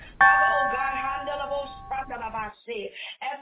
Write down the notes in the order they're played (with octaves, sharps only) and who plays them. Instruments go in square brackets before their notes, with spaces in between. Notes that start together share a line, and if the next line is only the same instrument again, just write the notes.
[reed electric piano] G5 C#6 G6 A6